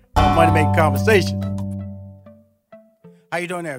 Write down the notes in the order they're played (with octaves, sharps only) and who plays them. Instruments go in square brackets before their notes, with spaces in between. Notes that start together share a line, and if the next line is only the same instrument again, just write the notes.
[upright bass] G2 [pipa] D3 F#4 A4